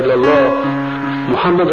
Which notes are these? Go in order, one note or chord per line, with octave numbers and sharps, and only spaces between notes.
C#4
C#3
C#3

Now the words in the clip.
إلا الله محمد